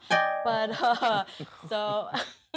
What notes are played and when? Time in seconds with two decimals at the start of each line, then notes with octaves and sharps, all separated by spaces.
0.11 D5 D#5 G5 G#5